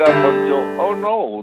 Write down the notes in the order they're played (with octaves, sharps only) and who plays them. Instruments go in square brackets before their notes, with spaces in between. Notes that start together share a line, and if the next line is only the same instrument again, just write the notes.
[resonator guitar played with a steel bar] G2 D3 A3 [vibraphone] G4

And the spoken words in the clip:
up until oh no,